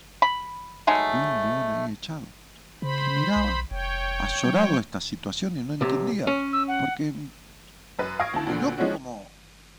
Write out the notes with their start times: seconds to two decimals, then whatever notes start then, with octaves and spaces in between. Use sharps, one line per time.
0.22 B5
0.87 F#3 G#3 A3 D#4
2.82 C#3 C5 B5
3.36 B1
3.71 F1 C#5 G5
4.44 F#3
5.81 B1 C3
6.27 C#4
6.53 E6
6.68 F#5
7.99 F#2 B4
8.20 F5 C#6 D#6 G#6 A#6 D7
8.34 D2 E4 A5
8.47 D2 A#2 D3
8.78 F3 G#3 C#4 D4 E4 F#4